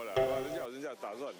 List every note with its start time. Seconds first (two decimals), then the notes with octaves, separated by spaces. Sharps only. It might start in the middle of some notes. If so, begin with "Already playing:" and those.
0.17 C3